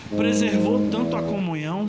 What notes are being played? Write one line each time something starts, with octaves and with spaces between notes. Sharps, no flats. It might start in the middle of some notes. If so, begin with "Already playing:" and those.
G#2
G#2
E2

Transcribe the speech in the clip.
preservou tanto a comunhão?